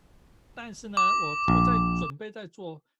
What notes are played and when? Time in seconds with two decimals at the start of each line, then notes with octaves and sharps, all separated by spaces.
0.97 D6
1.48 A#1